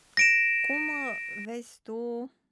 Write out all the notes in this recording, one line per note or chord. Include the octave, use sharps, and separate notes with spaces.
A#6 D7 E7